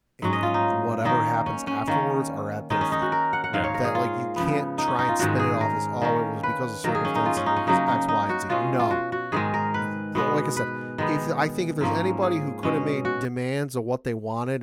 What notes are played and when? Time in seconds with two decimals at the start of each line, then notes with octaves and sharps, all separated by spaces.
0.22 G#2 F#3 C#4
0.33 D#5
0.43 F4
0.54 D#4
1.05 D#3 A#3 C#4 D#4
1.46 C#4
1.67 C#4
1.88 D#3 A#3 C#4
2.70 D#3 G#3 C#4 D#4
2.81 C#4
2.92 D#4
3.02 F#4
3.12 A#4
3.33 F#5
3.44 F#5
3.53 G#2 D#3 A#3 F5
3.64 C#5
3.74 A#4
3.84 G#4
3.95 F4
4.36 C#3 F3 B3
4.78 D#4
4.88 C#4
4.99 D#4
5.08 F4
5.19 G#2 D#3 G#3 C#4 F#4
5.39 G#4
5.61 A#4
6.02 D#3 A#3 C#4
6.43 B4
6.84 D#3 F#3 A#3 A#4
6.95 G#4
7.05 C#4
7.15 D#4
7.26 F4
7.37 C#4
7.46 D#4
7.56 C#4
7.67 C#3 F#3 A#3 C#4 D#4
7.88 D#4
8.08 D#4
8.29 F#4
8.49 B2 G#3 C#4 F4
8.80 F4
8.91 F#4
9.12 F#4
9.32 G#2 D#3 G#3 G#4
9.54 A#4
9.74 B4
10.15 B2 G#3 B3
10.57 B4
10.98 D#3 G#3 B3
11.81 G#2 F3 A#3 C#4
12.22 G#4
12.63 B2 G#3 C#4
13.05 F#4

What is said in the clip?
and uh, whatever happens afterwards are at their feet. yeah. that like you can't try and spin it off as oh it was because of circumstances it was because X Y and Z. No, like I said, if I think if there's anybody who could have made demands of what they wanted